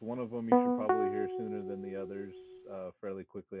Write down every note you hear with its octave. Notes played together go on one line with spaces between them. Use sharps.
B3
F#4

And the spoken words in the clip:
One of them you should probably hear sooner than the others, uh, fairly quickly.